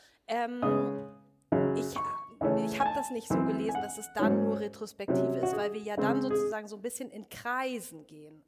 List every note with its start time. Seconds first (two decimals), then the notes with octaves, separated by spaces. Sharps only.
0.62 C#3 G#3 C#4 D#6
1.52 F#2 C#3 F#3
1.96 C#6
2.41 C#3 E3 A3 C#4
2.80 G#5
2.86 A5
3.30 F#2 E3 C4
3.69 G#5
3.75 F#5
4.19 G#2 F#3 C#4
5.08 C3 F#3 C#4
5.43 F#4
5.53 G#4
5.97 C#3 G#3 C4
6.31 G#4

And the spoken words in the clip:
Ähm, ich, ich habe das nicht so gelesen, dass es dann nur Retrospektive ist, weil wir ja dann sozusagen so ein bisschen in Kreisen gehen.